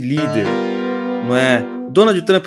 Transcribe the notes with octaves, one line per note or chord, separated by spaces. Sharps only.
D3 D#5
G3 B3 F4 A#4
A3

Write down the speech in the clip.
líder? Não é? O Donald Trump